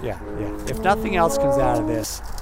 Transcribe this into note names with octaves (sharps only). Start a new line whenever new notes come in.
G#2
A3
C#4
D#4